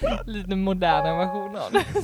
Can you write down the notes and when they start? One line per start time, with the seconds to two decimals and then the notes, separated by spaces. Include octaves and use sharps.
0.01 E1
0.89 C#5 G#5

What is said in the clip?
lite modernare version av det.